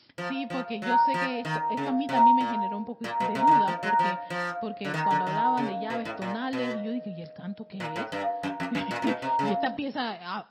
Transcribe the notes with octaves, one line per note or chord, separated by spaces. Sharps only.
F3
F3
F#3
F3
D#3
C#3
C3
A#2
A#2
B2
C3
D#3
D3
F3
F#3
F3
F3
D3
D#3
D3
D#3
C#3
B2
A2
A#2
B2
A#2
A2
G2
F#2
F2
F#2
A#2
A#2
B2
C3
C#3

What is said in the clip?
sí, porque yo sé que esto, esto a mí también me generó un poco de duda, porque, porque cuando hablaban de llaves tonales, y yo dije, ¿y el canto qué es? y esta pieza,